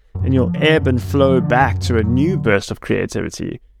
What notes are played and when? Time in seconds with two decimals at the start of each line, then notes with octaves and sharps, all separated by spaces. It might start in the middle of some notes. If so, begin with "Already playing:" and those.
0.15 F#2
0.36 F3
0.56 D3
0.78 F#2
0.98 F#2
1.20 F3
1.40 D3
1.61 F#2
1.81 F2
2.03 F#3
2.23 D3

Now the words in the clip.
and you'll ebb and flow back to a new burst of creativity